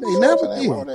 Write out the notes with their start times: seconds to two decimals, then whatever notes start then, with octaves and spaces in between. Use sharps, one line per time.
0.05 B5
0.14 C5
0.24 C#5
0.34 D#5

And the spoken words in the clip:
They never Why would did.